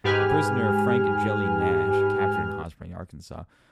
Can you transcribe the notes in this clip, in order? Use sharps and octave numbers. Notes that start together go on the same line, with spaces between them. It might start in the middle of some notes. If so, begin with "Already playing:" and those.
G#2 G4 B4 G#5 F6